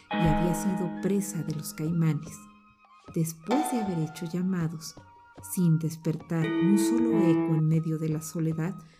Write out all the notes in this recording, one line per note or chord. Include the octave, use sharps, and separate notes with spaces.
G#3 D#4 A4 B4 D#5 G#5
B3 F4 A5
E4 A4
E3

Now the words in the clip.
y había sido presa de los caimanes. Después de haber hecho llamados, sin despertar un solo eco en medio de la soledad,